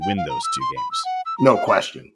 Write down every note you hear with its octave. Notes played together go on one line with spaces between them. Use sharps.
G5
F5
A#5
E6
C6
B5
E6
F#5
E6
A#5
F5
D5